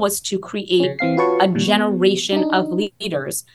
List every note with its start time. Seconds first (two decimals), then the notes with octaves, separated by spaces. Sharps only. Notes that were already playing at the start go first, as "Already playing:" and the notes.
0.80 C#3 C#4
0.99 E3 C4 F5 C7
1.17 F4 F#4 B4 C#5 A5 C#6
1.55 A#2 D#3 G3
1.67 B3
2.32 D4 D#4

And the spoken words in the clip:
was to create a generation of leaders